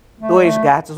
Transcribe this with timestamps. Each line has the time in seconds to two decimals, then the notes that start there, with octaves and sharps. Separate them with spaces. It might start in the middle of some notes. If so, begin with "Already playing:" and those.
0.21 A3
0.38 G3
0.44 A3